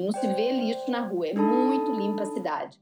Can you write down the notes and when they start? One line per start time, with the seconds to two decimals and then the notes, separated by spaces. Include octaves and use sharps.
0.14 C5 D5 G5
1.36 D4 D#4 A4 A5 B5